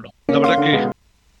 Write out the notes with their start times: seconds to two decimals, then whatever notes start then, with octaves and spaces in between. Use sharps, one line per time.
0.29 A#3 C#4
0.44 F5 C6
0.58 D3
0.73 B2 G#3 B3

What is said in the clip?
no. La verdad que